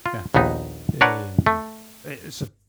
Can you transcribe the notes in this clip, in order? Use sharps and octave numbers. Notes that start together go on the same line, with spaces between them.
F4
A#1 D#2 B3 D#4
D4 A#4 B4 C#5 D5 F#5
A3